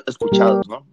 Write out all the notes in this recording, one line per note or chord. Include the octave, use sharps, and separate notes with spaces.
A#4
G3 A#3 G4